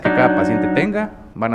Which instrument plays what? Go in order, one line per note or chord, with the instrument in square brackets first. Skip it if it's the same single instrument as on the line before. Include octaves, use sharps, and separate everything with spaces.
[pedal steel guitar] F#3 D4 D#4